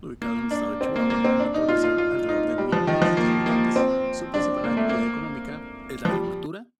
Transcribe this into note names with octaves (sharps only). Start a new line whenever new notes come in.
A#3
D4
C4
A#3
A#3
C4
D4
D#4
F4
F4
F4
D#4
G3
F3
D#3
F3
A#3
A#3
C4
D4
A#3
A3
A#3
F3
G3